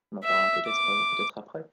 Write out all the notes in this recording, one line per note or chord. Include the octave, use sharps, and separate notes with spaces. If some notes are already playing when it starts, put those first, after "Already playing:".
E5
D6